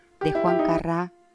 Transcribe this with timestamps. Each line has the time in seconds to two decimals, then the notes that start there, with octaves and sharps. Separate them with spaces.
0.21 G4
0.35 E4
0.47 G4
0.59 D#4